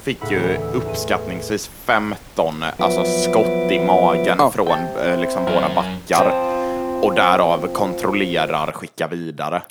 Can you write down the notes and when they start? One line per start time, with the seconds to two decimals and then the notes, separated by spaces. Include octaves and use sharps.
0.21 C#2 A2 F#5 B5 E6
0.35 D2 E3
0.62 E6
0.85 E2 D#7
2.79 F3 F#3 B3 B4 E5 D6
4.66 C3 G5 A5
5.04 C4 E4
5.47 F#2 F#3 A#4
6.17 F3 C4